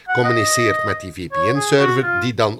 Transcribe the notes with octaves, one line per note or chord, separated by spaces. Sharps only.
F#5
D#5
C#5
G#4
F#4
F4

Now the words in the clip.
communiceert met die VPN-server, die dan